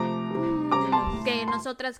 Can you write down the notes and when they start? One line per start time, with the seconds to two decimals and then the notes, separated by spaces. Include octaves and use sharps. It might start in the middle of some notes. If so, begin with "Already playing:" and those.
Already playing: C3 F3 A3 A#5 D6
0.31 C3 G3
0.71 C3 G3 A#5 D6
0.92 A5 C6
1.13 A2 A3
1.48 C6